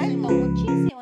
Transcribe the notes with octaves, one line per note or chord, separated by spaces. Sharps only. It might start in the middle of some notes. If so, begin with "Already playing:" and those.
Already playing: C#3 F3
C#2 C#3 F3 B4
C#3 F3 A#4